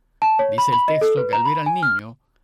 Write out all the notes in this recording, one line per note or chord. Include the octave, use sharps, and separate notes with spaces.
A5
C#5
B5
B5
D#5
A4
B4
A#5
B5
G#5
F6